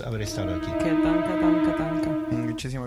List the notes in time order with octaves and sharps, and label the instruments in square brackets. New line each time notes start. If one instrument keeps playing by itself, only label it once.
[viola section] D#4 E4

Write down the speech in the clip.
haber estado aquí. Que danke, danke, danke. Muchísimas